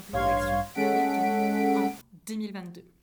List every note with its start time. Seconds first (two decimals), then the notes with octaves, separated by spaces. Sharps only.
0.12 A1 G2 C#5 F5 C6 G#6
0.74 G#3 C#4 A4 F#5 B6 D7